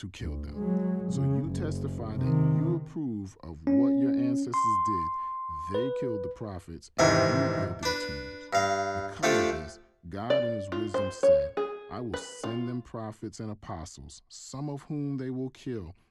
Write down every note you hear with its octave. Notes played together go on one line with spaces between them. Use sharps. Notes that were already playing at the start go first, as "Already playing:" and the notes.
D2
F#3 G#3
C#3
F#1
C3 D#3
C#4
C6
B4
G#2 C3 D#3 E3 D4 G#5
D4 B4
G2 F5
F3 A3 D4 G4 A4
D5
F4
C5
C#5
G#4
B4
F4